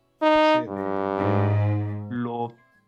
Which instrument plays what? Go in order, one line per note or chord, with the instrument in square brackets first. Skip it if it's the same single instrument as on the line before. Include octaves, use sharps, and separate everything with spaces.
[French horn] D#4
G2
[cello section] G#2